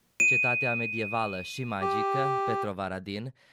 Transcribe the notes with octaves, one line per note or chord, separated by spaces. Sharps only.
D#7
G4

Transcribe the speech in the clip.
Cetatea medievală și magică, Petrovaradin,